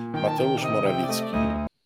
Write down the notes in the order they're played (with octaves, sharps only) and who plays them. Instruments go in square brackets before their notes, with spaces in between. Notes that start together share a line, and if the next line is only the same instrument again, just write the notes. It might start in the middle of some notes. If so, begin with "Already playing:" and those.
Already playing: [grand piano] A#2
[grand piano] D#3 [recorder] G5
[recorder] A5
[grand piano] D#3 [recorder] G5
[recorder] D5
[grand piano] C3 [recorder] D#5
[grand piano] C3 [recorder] G5
[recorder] D5
[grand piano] A3 [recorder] D#5
[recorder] D5
[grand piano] D2 [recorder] D#5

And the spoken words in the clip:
Mateusz Morawiecki